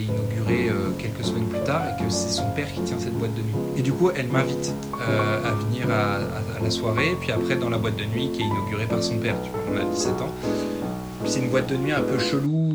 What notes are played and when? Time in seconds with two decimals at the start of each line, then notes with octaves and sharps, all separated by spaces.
0.08 F#1 B4
0.46 F#2 F3 A3
0.85 F#1
1.23 F#2 F3 A3
1.54 D5
1.61 F#1 C#5
1.80 F#5
1.87 F5
2.00 F#2 F3 A3
2.13 D5
2.38 F#1 F5
2.77 F#2 F3 A3
3.15 C#2
3.53 C#3 F3 G#3 B3
3.91 C#2
4.30 C#3 F3 G#3 B3
4.68 C#2
4.93 C#6
5.07 C#3 F3 G#3 B3
5.19 C#6
5.45 C#2 D6
5.83 C#3 F3 G#3 B3
6.22 F1
6.60 F2 F3 A3
6.97 F1 C#6
7.36 F2 F3 A3
7.75 F1
8.13 F2 F3 A3
8.41 A5
8.51 F1 B5
8.90 F2 F3 A3 D5
9.28 B1 B4
9.54 A4
9.67 A2 G#3 B3 D4
9.79 F4
10.00 G#4
10.05 B1 F#4
10.43 A2 G#3 B3 D4
10.82 B1
11.20 A2 G#3 B3 D4
11.58 B1
11.74 F4
11.83 F#4
11.96 A2 G#3 B3 D4
12.09 F#4
12.18 F4